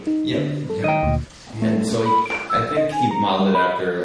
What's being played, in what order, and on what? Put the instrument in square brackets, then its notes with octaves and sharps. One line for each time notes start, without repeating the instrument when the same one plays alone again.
[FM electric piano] D#4
D3
A4
[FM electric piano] D#3 A#5 [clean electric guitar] D#5 G5
[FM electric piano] D2 A#2
[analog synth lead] A3
B5
D7
E6
D#5
G#5
A#5
G3
B5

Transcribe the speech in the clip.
yep, yep. And so he, I think he modeled it after